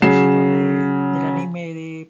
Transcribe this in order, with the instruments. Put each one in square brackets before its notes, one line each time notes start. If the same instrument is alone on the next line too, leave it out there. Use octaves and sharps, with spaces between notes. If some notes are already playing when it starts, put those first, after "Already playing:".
[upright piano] C#3 F#3 C7 E7